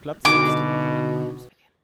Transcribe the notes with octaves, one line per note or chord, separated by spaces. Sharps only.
B2 D3 D#4 F#4 D6